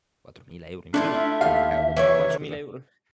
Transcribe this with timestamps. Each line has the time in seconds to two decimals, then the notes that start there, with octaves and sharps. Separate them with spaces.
0.94 A3 D4 E4 F4
1.14 E5
1.41 D#2 G4 F5
1.97 E3 F#3 C#5